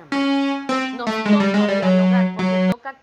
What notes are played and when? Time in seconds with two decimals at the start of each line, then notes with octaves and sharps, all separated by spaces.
0.12 C#4
0.69 C4
1.07 A3
1.25 G#3
1.40 G3
1.54 G#3
1.68 G3
1.82 F#3
2.39 F#3